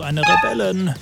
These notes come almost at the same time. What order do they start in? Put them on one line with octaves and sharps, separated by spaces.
G#5 D#6 A5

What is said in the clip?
eine Rebellin